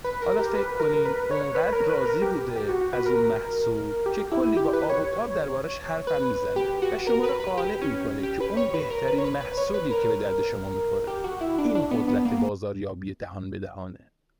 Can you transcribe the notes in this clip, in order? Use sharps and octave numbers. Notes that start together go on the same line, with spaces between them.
B4
A#4
G4
B4
A#4
B4
C#5
B4
A#4
B4
A#4
G4
G4
F#4
F#4
B4
A#4
G4
E4
G4
B4
C#5
B4
G4
F#4
A#4
B4
B4
G4
C#4
G4
B4
C#5
B4
A#4
B4
C#5
B4
B4
C#5
B4
A#4
G4
F#4
E4
D4
D4
B3
B3
A#3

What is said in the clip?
حالا فکر کنین اونقدر راضی بوده از اون محصول که کلی با آب و تاب دربارش حرفم می‌زنه و شما رو قانع می‌کنه که اون بهترین محصولی که به درد شما می‌خوره. این قدرت بازاریابی دهان به دهانه.